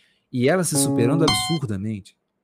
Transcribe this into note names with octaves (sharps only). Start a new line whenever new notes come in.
C#3 C#4
F#5 C6